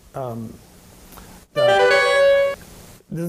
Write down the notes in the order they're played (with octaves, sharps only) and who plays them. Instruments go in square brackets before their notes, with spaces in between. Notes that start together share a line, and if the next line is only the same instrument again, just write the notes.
[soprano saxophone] D5
G4
B4
C#5